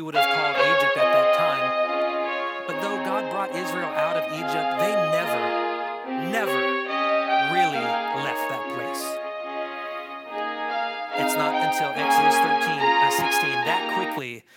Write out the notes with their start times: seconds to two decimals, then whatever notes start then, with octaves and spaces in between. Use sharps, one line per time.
0.13 C#4 G#4 F5
0.55 C#5
0.97 C4 F4 G#4 D#5
1.82 C#4 F4 G#4
2.24 C#5
2.67 C4 D#4 G#4 C#5
3.08 C5
3.51 C4 D#4 G#4 C#5
3.93 D#5
4.35 C4 F4 G#4 F5
4.78 D#5
5.19 A#3 F4 G#4
6.04 C4 G4
6.47 C#5
6.88 C#4 G4 D#5
7.30 G5
7.73 A#3 D#4 G#4 F5
8.16 C#5
8.58 C#4 F4 G#4
9.00 D#5
9.42 C#4 F4 G#4
10.26 A#3 D#4 G#4
10.69 F5
11.10 C4 D#4 G#4 F5
11.53 G5
11.95 A#3 C#4 G#4 G#5
12.79 C#4 F4 G#4 A#5
13.22 G#5
13.64 A#3 D#4 G4 A#5